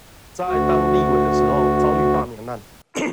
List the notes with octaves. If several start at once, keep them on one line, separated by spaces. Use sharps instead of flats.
D2 F#4